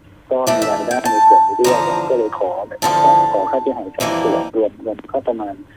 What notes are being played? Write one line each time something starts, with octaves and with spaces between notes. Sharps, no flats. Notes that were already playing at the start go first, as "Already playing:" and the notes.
F2 E3 A3 D5
E5
G5
A5
E2 D3 F3 A#5
E2 D3 F3 A5
F2 E3 G3 A#3